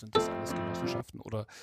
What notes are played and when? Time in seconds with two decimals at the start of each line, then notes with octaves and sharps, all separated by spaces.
0.15 F2 F3 A3 C4 A4
0.48 F2 F3 A3 C4
0.82 C3 G3 F4